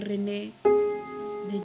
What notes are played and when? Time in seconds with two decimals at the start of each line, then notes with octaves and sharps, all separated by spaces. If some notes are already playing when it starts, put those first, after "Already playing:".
0.65 G#4